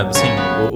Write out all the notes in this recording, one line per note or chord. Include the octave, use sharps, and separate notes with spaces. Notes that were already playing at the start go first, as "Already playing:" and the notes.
Already playing: F#3 A#3 C#4
C#3 C#5
B3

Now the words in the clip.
assim, o,